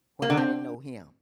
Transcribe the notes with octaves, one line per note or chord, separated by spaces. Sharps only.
A#3
D3
C4